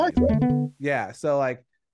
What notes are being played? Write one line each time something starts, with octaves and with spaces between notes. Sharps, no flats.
E2 B3
D3 A3
B3
D3